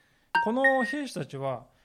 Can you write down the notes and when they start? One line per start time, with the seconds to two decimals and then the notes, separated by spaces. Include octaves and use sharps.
0.35 A#5 G6
0.64 A#6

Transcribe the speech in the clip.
この兵士たちは、